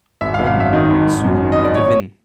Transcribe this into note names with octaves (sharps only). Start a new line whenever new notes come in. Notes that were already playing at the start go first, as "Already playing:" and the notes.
G#1 E5
F5
G#1
F5
F#2
E5
D#3 D#5
G#1
G#1
F#2
D#3
D#5
G#1
D5
C#5